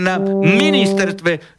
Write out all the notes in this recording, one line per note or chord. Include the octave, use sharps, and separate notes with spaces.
G3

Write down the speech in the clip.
na ministerstve e,